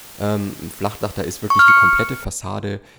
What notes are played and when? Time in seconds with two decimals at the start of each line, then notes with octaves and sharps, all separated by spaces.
1.50 C#6
1.59 F6
1.68 C#7